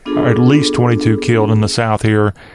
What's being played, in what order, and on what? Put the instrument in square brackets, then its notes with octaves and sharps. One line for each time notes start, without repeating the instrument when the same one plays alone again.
[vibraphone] B3 D4 F4 G#4 A4